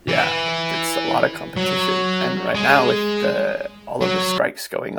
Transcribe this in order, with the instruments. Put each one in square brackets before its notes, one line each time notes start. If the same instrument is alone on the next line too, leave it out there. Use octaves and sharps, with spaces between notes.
[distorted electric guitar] E3
F#3
G#3
F#3